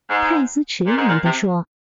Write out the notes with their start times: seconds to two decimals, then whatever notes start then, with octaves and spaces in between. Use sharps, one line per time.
0.09 G#2
0.86 A#2
0.96 G#2
1.08 A#2
1.24 C3